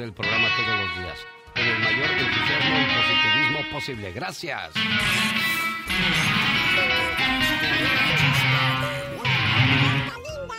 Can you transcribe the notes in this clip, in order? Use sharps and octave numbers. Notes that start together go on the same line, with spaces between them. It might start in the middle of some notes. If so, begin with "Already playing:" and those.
E4
F#4
D#4
E4
E4
F#4
E4
D#4
C#4
C4
C#4
D#4
A3
G#3
F#3
A3
E4
F#3
E3
D#3
G#3
A3
C#4
E4
F#4
F#4
E4
C4
D#4
E4
D#4
C4
A3
D#3
C#3
C3
C3
A2
A2
C3
C#3
C#3